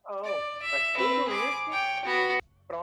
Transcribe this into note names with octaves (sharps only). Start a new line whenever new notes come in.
D5
E5
C4 B4
G#4 D6
C#5 G5
B3 F#4